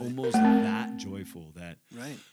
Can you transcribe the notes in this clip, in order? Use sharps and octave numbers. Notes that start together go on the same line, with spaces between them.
A#4
A3
C4